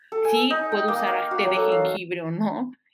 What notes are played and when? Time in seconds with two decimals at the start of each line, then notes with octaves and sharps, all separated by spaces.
0.12 A4
0.25 G#5
0.50 D#4
0.72 G5
0.88 A#3
1.07 F5
1.31 F#4
1.43 F#3
1.56 A4
1.72 F5